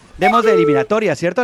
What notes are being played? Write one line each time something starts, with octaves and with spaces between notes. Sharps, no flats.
F#5
D#6
A4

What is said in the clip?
demos de eliminatoria, ¿cierto?